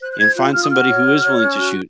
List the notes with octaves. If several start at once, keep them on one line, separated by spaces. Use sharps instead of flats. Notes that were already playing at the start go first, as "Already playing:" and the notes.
C5 F#6
F#6
C5 G#6
F4 F#6
F4 F6
D#6
F#4 F6
C#5
F#4
C#5
C#4
F#4